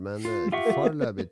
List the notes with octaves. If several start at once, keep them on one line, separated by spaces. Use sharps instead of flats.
F4
F4 G4 E5 F#5 C#6